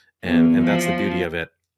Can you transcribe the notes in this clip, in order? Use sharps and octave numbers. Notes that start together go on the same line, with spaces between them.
E2
F3